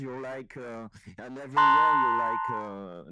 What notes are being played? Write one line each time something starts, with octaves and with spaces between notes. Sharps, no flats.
A5 A#5 C6 F#6